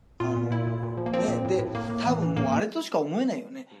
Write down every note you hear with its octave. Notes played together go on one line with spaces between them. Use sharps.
A#2 F4
A#2
A#2 E4
A#2
A#2
F3
A#3
F3 C4
A#2
A2
A2
A2 A#3
A2
E3
E3
A2 A#3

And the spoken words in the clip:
あのーね、で、多分もうあれとしか思えないよね。